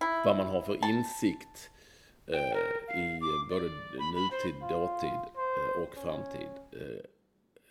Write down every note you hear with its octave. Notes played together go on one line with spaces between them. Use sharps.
E4
A5
G5
A#4
F5
D6
D5
B5
B5
C5
F4
C5
C#4